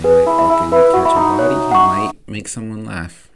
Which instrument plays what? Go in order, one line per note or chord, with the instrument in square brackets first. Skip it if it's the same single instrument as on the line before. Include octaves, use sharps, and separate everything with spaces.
[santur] G#4 [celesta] B4
[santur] E4
[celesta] E5 B5
[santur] E4
[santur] E4 [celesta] B4
[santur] F#4
[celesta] E5 B5
[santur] D#4
[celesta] C#5
F#5 C#6